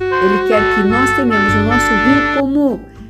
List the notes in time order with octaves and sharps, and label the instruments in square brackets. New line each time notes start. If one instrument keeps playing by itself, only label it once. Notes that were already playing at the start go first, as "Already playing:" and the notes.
Already playing: [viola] F#4
[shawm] C5
A4
A4
[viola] D4 [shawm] A4
[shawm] A4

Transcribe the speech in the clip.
Ele quer que nós tenhamos o nosso rio como